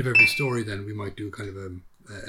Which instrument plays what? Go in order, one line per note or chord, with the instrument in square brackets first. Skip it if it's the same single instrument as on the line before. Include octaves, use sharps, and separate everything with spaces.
[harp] D7 E7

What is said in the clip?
of every story, then we might do kind of a,